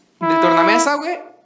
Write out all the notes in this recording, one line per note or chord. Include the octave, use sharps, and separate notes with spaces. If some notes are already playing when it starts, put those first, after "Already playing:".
E4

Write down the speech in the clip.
del tornamesa, güey.